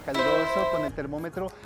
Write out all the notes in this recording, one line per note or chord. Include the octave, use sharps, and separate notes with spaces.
E4 C5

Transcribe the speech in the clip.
caluroso con el termómetro